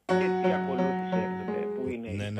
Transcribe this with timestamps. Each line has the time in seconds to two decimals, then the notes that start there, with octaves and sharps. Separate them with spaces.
0.09 F#3 F#4 F#5
0.44 F#3
0.78 F#3
1.12 F#3
1.48 G#3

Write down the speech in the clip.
και τι ακολούθησε έκτοτε που είναι ναι, η ναι.